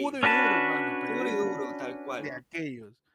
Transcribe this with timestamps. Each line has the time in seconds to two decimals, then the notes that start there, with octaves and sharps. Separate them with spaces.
0.23 C#4 D4 F#4 B4 A5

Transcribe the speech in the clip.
Puro y duro, mano. Puro y duro, tal cual. De aquellos.